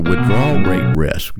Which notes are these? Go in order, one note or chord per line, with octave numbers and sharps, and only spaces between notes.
A#3
B2
F#4
F#2
C#4
B1